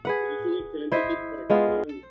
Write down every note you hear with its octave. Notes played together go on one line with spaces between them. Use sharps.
G#4 B4 F#5
E4 C5 D#5
G#3 B3 F4 F5